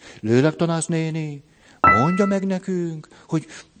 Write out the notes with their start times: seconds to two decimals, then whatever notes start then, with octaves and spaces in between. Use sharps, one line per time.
1.84 E6 B6